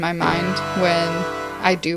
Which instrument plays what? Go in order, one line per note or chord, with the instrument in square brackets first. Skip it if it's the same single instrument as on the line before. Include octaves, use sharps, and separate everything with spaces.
[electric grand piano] G2 D3 [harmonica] E3 B4 E5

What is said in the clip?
my mind when I do